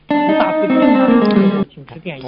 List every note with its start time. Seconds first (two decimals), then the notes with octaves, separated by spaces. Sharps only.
0.11 D4
0.29 D#4
0.70 C4
0.82 D4
0.95 C4
1.08 A#3
1.22 G#3
1.36 G3